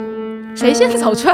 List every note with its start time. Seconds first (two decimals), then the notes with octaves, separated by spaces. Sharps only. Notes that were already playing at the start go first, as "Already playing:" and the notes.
Already playing: A3
0.61 A#3